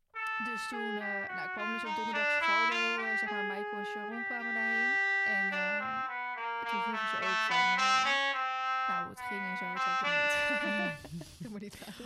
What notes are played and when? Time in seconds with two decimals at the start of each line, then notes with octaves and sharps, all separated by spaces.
0.15 A4
0.72 G#4
1.01 G4
1.28 F#4
1.57 F4
1.85 D#4
2.13 D4
2.41 E4
2.70 F4
2.98 G4
3.26 G#4
3.55 G#4
4.11 G4
4.39 G4
5.52 D4
5.80 C4
6.08 B3
6.36 A#3
6.65 A#3
6.92 A3
7.20 A3
7.49 B3
7.77 C4
8.05 C#4
8.34 C4
9.18 B3
9.75 C4
10.03 D4
10.59 D4